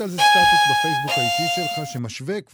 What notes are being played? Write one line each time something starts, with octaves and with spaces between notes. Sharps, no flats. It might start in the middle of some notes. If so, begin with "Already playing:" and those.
G#5
F5